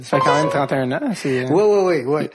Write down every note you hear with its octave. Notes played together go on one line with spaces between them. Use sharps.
C5
C6
B4
B5
C#5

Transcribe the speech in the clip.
Ça fait quand même 31 ans. C'est, euh, Ouais, ouais, ouais, ouais.